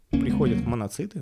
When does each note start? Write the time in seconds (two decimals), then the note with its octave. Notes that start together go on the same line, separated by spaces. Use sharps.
0.13 D#2 C#3 A#3 C#4
0.29 G#3 B3
0.42 B3
0.46 F#3 A#3